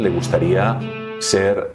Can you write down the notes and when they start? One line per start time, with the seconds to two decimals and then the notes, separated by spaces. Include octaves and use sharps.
0.04 C3 A3 B3 E4 G4 G#4
0.81 A3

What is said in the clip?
le gustaría ser